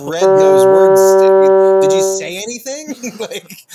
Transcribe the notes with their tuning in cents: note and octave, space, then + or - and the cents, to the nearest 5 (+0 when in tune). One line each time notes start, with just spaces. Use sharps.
G3 -35